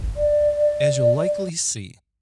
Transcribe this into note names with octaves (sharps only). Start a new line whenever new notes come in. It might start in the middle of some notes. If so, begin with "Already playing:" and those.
D5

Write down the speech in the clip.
As you'll likely see,